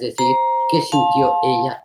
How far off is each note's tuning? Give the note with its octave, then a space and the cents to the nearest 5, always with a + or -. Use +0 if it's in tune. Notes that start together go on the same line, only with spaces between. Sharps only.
C5 +0 A#5 +15
F5 +20 A5 -20 C6 +40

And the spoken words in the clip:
decir, ¿qué sintió ella